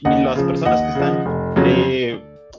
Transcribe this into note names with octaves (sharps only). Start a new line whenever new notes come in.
D#2 D#5 F#5
C#3 F3
D#2 D#5 F#5
C#3 F3
F1
F2 C#3 F#3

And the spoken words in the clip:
ni las personas que están eh,